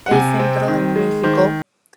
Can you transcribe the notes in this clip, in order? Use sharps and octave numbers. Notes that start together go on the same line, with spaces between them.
F#5
C3 G#5
C4
D#3
G#3
D#3 C5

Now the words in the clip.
el centro de México,